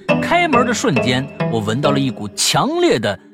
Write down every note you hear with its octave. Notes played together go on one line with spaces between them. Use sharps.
E3 B3 D4
G#2 A3
G#2 A3
E3
G#2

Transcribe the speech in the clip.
开门的瞬间，我闻到了一股强烈的